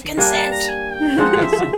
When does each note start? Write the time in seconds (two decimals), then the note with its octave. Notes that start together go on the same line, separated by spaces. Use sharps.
0.17 G3 A#3 D4 G#5
0.34 A5
0.51 A#5
0.69 G#5
0.93 G5
1.18 F3 G#3 C4 D#4 F#5
1.43 E5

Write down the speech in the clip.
I consent.